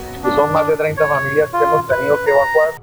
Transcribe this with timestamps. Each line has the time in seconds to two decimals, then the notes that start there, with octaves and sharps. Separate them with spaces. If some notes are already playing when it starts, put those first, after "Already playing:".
0.23 D4
0.97 C#5
1.53 F4
1.91 B4
2.27 A#5